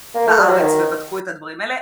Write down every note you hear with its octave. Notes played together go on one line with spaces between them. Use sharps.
A#3
A3
G3
F#3
D#3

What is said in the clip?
בארץ ובדקו את הדברים האלה.